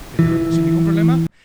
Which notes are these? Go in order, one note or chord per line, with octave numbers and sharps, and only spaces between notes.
E3